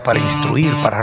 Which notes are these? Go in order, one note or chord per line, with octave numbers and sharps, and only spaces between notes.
D3
D3